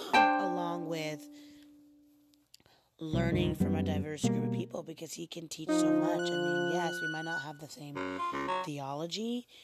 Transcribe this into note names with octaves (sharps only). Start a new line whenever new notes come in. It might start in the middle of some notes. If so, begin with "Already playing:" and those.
D4 C5 G5 A5
C2 F#3
C#2 G2 D#3
F#2 G3 B3
B2 G3 A#3
F3 D#4
F#6
F#2
F4
C#2
F#3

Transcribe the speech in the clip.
along with learning from a diverse group of people because he can teach so much. I mean, yes, we might not have the same theology,